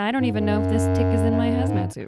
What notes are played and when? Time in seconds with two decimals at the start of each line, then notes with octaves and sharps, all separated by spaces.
0.20 G#2
0.33 G#2
0.39 F#2
1.31 F#2
1.68 G#2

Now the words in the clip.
I don't even know if this tick is in my hazmat suit